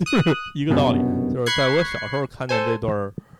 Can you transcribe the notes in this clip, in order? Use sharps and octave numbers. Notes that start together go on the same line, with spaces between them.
D#6 F#6
G1 C2 F#2 B2
B5 C#6 F#6 G#6 C7
A4 C5 G#5